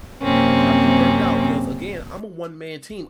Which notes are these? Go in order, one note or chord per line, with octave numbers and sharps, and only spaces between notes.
F#2 C3 A#3 C4 C#4